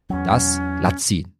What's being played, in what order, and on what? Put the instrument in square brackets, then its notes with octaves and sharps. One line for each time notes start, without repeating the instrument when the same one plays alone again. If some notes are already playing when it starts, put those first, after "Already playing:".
[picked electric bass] E2 F#3 [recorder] C#4